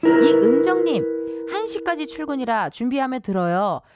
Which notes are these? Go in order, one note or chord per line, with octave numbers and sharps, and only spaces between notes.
E4 A#4 B4